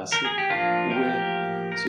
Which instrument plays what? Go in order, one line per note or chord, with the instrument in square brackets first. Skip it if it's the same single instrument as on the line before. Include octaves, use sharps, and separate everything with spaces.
[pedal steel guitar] A#4
G#4
G4
F3 A#3 D4 F4
G4 A#4
A#4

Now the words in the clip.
assez? Où est ce